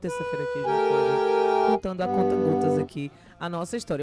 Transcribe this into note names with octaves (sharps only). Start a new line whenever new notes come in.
B4
A3 G4 A#4 G5 G#5
G2 B3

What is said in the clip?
terça-feira aqui junto com a gente, contando a conta gotas aqui a nossa história.